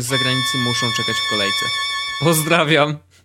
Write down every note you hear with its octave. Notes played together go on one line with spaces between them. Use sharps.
C#6 A6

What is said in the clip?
z zagranicy muszą czekać w kolejce. Pozdrawiam.